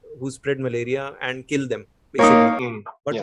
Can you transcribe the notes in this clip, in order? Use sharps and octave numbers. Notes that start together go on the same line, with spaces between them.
A#3 D#4 C#5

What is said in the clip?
who spread malaria and kill them basically mm, but yeah.